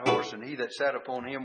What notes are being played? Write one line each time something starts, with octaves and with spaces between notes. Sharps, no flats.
D4 E4 F#4 B4